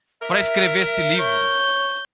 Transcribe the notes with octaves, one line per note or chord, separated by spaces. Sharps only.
A#4 E5
C#5 G6